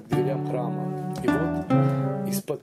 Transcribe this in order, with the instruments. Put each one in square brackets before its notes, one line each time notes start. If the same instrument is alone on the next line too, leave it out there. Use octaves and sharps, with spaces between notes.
[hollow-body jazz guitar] D3 [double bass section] F#3
[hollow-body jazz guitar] E2 D4
[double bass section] C#3 E3 [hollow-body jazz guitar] C4
[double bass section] G3